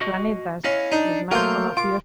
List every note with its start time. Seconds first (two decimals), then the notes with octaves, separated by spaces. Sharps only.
0.01 F#4 D#5
0.64 C#4 E4 D#5 F5
0.92 D4 D#4
1.31 F#3 A3 A#3 F4 A#4 C5
1.77 F4 D6